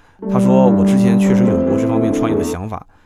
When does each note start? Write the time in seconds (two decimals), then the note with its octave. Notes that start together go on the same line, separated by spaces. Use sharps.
0.22 G3 A3
0.43 E3
0.64 D4
0.84 A3
1.04 D3
1.25 C4
1.46 A3 C4
1.66 E3
1.87 E4
2.08 D3
2.29 E2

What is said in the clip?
他说：“我之前确实有过这方面创业的想法。”